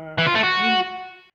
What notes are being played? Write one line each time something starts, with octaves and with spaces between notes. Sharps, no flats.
E3
F4
A3
F#4